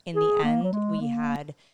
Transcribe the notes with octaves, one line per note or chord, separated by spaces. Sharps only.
G#4
A#3
F#3
G#3
A#3